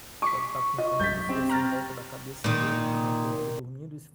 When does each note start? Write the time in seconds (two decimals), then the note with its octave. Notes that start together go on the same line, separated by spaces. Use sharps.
0.22 C#6 D6 B6
0.78 F4 D#5
1.00 A#1 F#2 G3 G6 A6 B6
1.29 C4 G4
1.49 A#5 F6 A6
2.44 A#2 D#3